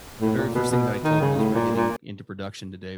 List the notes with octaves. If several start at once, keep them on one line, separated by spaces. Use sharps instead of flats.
A2
A#2
B2
B2
D#3
C#3
A2
A#2
A#2